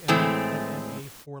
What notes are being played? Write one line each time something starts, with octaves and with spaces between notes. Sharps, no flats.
A2 E3 G#3 A3 C4